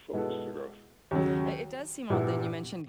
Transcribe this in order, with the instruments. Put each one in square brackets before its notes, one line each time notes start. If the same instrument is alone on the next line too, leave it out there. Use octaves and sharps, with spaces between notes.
[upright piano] B2 G#3 B3 E4 A4
D#2 C#3 F#3
A#1 A#2 G3 B3 E4